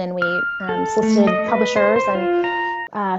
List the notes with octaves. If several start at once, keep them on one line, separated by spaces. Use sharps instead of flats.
F6
A4
A3
D#5
B4
C5
C5
F4
A#5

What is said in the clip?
and we um, solicited publishers and uh,